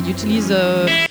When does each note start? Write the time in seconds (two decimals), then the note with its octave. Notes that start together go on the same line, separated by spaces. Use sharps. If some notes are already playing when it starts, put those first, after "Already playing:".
Already playing: F#2 E3 C4
0.29 E3 G#3 C#4
0.88 E4